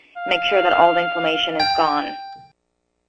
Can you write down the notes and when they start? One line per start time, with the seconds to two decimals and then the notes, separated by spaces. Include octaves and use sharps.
0.16 F5
1.60 G5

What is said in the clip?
make sure that all the inflammation is gone.